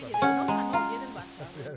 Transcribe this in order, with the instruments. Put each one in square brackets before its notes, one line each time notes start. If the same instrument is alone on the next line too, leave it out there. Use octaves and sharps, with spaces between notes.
[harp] G#5
[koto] C#4 [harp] F#5
[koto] G#3 [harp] A#5
[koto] F4 [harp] A#5